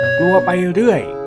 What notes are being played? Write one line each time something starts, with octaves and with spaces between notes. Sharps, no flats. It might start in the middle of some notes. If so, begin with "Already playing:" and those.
Already playing: C#5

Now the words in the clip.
กลัวไปเรื่อย